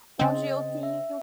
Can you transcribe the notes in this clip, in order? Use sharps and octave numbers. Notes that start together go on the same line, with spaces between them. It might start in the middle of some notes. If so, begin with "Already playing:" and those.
C#3 C4 D#5
E5